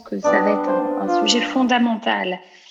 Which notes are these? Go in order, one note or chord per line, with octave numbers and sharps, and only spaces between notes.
G3 B3 D4 D5
C5
F4